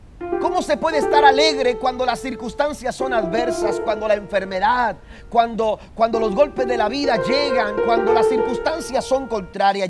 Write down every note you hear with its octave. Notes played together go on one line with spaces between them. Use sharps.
F4
G4
A4
G4
A4
G4
E4
E4
F4
A4
A#4
G4
G4
A#4
C5
A#4
C5
A#4
G4
A4
A#4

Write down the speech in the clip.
¿Cómo se puede estar alegre cuando las circunstancias son adversas, cuando la enfermedad, cuando, cuando los golpes de la vida llegan, cuando las circunstancias son contrarias?